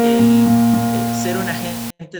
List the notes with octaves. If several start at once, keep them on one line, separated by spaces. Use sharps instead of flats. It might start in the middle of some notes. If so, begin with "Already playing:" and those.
Already playing: A#3
A#2
A#2
A#2